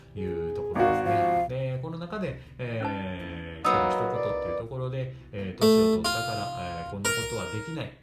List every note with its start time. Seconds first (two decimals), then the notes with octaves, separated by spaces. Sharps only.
0.18 G#4
0.75 G#1 D#3 F#4 F5
1.05 F3 F5
2.81 C#4 B4 A5
3.64 F#3 A#3 B3 D#4 D#5 D#6 E6
4.15 D5
5.62 A3
6.05 F4
7.05 A#4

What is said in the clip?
いうところですね。でこのの中で、えー今日の一言っていうところで、えー年を取ったから、えーこんなことはできない。